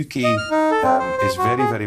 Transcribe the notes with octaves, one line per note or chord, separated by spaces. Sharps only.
D#5
F6
D#4
A4
C4
C5
C5
F#4
G#4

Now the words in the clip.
UK um, is very, very